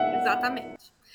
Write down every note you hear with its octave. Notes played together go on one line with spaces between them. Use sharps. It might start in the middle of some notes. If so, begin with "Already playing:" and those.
Already playing: E5 F#5